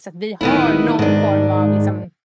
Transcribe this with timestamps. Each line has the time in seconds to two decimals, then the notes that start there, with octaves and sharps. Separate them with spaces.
0.41 D1 D#3 B3 E4
0.99 G#2 D#3 D4